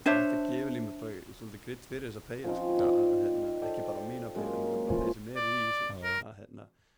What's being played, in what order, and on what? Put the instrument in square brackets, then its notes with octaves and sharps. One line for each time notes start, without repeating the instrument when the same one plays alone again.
[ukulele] D4 C5 C#5 E5
[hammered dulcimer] F3 C4 C#4 D#4
D#4 D5
A4 D5 D#5 G5
F#2 G#3 A#3 A#4
E3 F3 C#4 F4
[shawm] D5
A#4